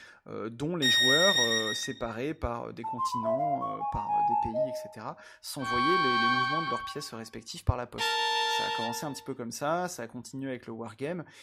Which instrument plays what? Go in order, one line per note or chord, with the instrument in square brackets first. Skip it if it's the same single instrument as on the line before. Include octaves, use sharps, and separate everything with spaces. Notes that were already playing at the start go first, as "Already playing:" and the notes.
[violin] A#6
[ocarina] A5
C6
B5
E5
F5
C#6
G#5
A#5
G#5
A5
D#5
[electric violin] G5 C#6
[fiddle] A#4 A5